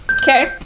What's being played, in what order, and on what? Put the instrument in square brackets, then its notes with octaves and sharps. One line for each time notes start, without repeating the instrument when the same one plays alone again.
[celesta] G6